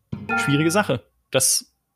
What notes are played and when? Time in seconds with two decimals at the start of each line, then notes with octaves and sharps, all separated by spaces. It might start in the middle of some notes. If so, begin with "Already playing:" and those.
0.12 G2 G#3
0.29 A#3 A4 G5 A5 F6 D#7